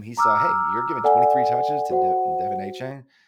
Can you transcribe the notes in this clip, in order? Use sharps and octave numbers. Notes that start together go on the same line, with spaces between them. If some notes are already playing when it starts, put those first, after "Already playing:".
A#5 D6 E6 F6
A4 D5 F#5 G#5
F#4 C5 F#5